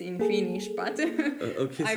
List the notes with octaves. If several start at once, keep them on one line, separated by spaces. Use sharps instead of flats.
A#3 G#4 A4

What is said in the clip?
in Finnish, but Uh, okay, I